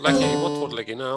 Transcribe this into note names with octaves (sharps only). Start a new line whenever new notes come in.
C#3
C4
D3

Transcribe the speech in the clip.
hann ekki í Watford-leikin,